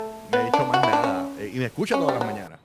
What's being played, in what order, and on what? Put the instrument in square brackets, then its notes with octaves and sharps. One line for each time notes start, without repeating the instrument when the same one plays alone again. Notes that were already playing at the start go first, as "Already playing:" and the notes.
Already playing: [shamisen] A3
B3
D4
F#4
E4
D4
C#4
C#4
G3
F#3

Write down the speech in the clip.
me ha dicho más nada. Eh, y me escucha todas las mañanas.